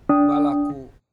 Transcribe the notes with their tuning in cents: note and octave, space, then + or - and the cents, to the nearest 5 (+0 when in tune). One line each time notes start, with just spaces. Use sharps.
D4 -20 G5 +0 D#6 +0